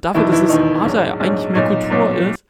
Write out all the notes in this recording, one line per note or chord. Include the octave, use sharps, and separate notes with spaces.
E1 D#2 D#3 E3 E4
E3 E4
E1 D#2 D#3 D#4
A#1 G#2 F#3
A#1 G#2 F#3
B1 A#2 F#3 D#4
B1 A#2 F#3